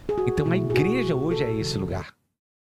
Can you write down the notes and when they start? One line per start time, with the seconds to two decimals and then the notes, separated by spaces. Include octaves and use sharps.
0.09 G#4
0.18 F#4
0.46 B2 A3 E4
0.70 G#4
0.74 F#4
1.31 A4
1.60 C#3 E3 G#3